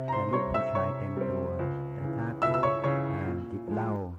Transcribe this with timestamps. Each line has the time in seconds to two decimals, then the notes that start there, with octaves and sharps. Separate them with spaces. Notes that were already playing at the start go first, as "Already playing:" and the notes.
Already playing: C3
0.08 A#5
0.12 C5 C6
0.29 C6
0.33 G3 C4 C#5 C#6
0.54 E5 E6
0.75 C3 C#5 C#6
1.17 G3 C4
1.59 C#2
2.00 C#3 E3
2.42 C#2 E5 E6
2.54 E6
2.63 C#5 C#6
2.83 C#3 E3 C#5 C#6
3.25 A#2
3.68 F3 G#3